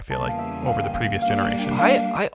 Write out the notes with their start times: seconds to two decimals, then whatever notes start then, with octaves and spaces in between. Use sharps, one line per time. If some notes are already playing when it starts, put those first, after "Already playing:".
0.10 E2 C#3 G3 A#3 A5
0.28 F5
0.39 E5
0.67 F5
0.83 G5
0.94 F5
1.22 G3 A#3 D4 F5
1.41 G5
1.59 G5
1.79 F5